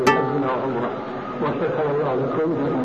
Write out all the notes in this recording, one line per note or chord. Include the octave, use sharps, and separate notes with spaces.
G4 A4